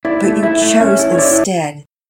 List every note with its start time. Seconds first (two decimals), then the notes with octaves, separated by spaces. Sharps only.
0.05 E4 D5
0.24 A3
0.43 E4 E5
0.62 A3
0.81 C#4
0.99 E4
1.11 C#5
1.18 E4 D5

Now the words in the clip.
but you chose instead